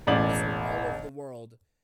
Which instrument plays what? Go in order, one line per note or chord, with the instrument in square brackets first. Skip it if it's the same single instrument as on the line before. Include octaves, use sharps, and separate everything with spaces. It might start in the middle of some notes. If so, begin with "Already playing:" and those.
[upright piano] E1 A1 D5 F#7